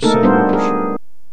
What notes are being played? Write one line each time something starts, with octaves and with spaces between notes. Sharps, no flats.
A3 A#3 D#4 A4 A#4
G3 B3 D4 F4 A#4 C5
G#4 A#4